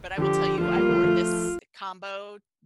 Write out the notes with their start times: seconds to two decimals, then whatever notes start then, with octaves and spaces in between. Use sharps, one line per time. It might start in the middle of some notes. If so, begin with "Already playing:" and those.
0.17 D3 F3 G4
0.61 F3 A3 F4
0.76 G3 A#3
0.89 F3 A3
1.04 F3 A3